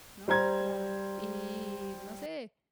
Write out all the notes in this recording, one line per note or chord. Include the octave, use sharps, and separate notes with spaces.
G3 C5 A#5 G#6